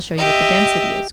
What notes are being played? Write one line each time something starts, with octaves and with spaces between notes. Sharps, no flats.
G4 D#5 E5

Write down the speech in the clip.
show you what the density is.